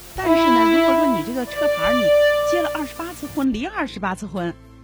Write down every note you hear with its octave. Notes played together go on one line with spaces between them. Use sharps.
E4
D5